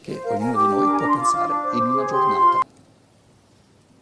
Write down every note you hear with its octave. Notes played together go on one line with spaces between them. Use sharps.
C5
A#4 F5
A#4 G#5
G4 D6
D4
A#4 G5
G#5
D4 A#5
C6
F4 D6
F4
D4 D6
C5
C5
G#4
G4 C6
C5
F4